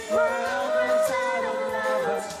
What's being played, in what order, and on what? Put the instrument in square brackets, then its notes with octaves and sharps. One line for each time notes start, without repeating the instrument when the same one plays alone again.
[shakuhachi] D#5
C5
C#5
D#5
D#5
C5
C5
A#4